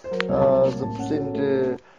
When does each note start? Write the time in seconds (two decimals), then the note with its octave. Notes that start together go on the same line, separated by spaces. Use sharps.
0.04 C5
0.11 F#3 A#4
0.20 C5
0.29 C2 C#5
0.37 A5
0.46 C2
0.63 A#3
0.82 A1 A5
0.98 C#4 F#5
1.10 F#4
1.16 C#4 A4
1.34 A3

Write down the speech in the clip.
а, за последните